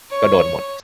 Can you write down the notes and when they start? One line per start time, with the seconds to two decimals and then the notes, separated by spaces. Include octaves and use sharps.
0.10 C#5